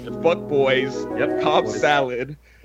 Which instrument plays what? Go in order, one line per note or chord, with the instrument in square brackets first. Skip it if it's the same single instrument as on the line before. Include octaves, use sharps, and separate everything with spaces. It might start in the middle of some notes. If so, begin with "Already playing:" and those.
Already playing: [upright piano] B2 B3
G#3
B3
B2
B2
[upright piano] B3 [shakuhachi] G#4
[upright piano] D#4 [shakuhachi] B4
[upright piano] F#4 [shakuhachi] C#5
[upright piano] F#4 [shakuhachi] D#5
[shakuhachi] E5
[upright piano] F#4 [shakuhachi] D#5
[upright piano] B3
B4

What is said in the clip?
fuck boys, Yep, Cobb fuck boys. salad,